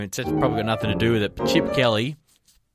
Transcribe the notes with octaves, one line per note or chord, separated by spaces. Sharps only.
D#2 D#3 G#3 C#4 G5
F#5
F5
E5
D5
F1 F2 C#3 E3
D2 C#3 F#3 A#3 C5
C#5
D5